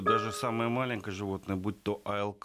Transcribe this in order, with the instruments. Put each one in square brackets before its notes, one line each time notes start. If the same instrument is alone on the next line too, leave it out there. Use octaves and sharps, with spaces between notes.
[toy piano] G#4 D5 D#6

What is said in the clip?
даже самое маленькое животное, будь то АЛК,